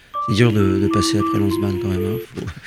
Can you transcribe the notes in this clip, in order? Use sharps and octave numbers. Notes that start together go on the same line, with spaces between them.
D5 D6
E4
E4 E6
E4
D6
E4
D6
E4
F4 C6
F4
A4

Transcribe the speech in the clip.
c'est dur de, de, passer après Lanzmann quand même. Hein.